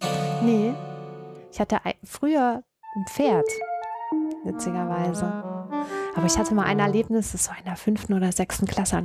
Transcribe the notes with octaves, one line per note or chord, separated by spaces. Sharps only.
D3 F3 F#3 B3 D4 D#4
A5
A4
C#7
F5
A5
A#5
D#4
A#3
E3
G#3
F#3
D4
G4
E4
D3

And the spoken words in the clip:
Nee. Ich hatte früher ein Pferd, witzigerweise. Aber ich hatte mal ein Erlebnis, das war in der fünften oder sechsten Klasse an